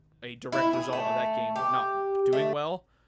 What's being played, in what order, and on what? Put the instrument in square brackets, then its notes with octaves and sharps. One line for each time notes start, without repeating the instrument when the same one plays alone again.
[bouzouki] E4
G#4
A3
G4
A3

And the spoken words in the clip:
a direct result of that game not doing well